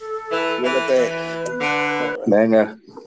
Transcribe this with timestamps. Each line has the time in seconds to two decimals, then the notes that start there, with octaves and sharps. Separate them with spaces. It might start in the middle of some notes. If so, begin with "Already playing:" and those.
Already playing: A4
0.31 E3
0.64 E3
0.96 E3 B4
1.60 D3